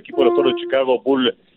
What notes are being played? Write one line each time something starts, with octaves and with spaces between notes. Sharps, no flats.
F4